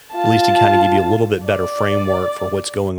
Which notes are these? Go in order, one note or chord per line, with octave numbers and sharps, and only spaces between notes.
F4 A5
D5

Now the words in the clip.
at least to kind of give you a little bit better framework for what's going